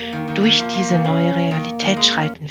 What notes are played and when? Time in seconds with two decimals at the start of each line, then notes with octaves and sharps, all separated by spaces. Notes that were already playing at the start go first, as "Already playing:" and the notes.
Already playing: A#3
0.13 D#3
0.28 D#3
0.44 D#3
0.59 F3
0.73 F3
0.89 D#3
1.05 C#3 C#4
1.50 D#3 A#3
1.81 D#3
1.96 G#3
2.12 C#4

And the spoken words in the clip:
durch diese neue Realität schreiten